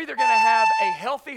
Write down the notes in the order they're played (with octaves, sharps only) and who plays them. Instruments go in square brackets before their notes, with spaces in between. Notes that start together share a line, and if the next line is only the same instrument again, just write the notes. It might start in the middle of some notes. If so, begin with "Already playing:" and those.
[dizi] A5